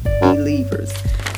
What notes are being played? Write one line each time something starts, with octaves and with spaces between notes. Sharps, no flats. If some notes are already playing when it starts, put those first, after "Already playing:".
F#2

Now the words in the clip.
believers.